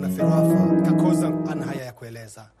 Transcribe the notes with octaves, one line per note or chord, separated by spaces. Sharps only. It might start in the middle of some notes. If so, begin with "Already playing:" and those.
Already playing: F#2
E3 D#5
F#2 E4
D#4
E3